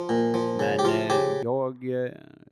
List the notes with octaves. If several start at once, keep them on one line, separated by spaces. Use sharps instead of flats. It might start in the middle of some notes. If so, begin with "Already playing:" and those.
Already playing: F3
A#2
F3
C#3
G4
F3 F4
C#3 G4